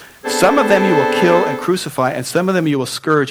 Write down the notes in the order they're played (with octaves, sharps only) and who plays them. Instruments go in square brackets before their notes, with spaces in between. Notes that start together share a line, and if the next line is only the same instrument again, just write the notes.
[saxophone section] B3 C4 D4 G#4 A4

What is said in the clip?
Some of them you will kill and crucify, and some of them you will scourge